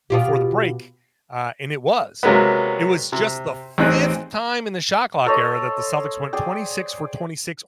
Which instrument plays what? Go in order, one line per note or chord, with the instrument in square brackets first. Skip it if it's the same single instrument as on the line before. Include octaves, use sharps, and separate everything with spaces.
[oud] B2 F4 G4
[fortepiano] C3 F#3 G#3 A#3 B3
C3
A1 C4 D#4 G#4 F#6
[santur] A4 C5 C#5 D#5
G#4 D5 G5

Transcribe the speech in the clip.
before the break, uh, and it was. It was just the fifth time in the shot clock era that the Celtics went 26 for 26